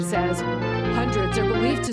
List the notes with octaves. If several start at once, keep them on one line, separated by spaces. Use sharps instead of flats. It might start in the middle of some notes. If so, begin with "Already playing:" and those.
Already playing: F3
B1 F4 F5
A#2 B4 B5
F3 A4 A5
G5
A#1 G#4 G#5
A#1 G#4 G#5
A#1 G4 G5
A#1 F4 F5
D#5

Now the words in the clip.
says. Hundreds are believed to